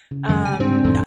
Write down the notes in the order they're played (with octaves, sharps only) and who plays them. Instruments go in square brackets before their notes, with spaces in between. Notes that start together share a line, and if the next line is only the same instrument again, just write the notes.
[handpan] C#3
[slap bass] F#2 D#3 G#3 [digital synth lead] D3
[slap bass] C3 [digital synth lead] G#5
[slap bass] G#2 [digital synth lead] C4 [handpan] D4 C5
[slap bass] E2 G#2 B2 [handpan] A4